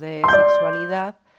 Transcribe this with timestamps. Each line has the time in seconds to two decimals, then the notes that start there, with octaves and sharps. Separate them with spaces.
0.24 C6
0.28 G6
0.33 D5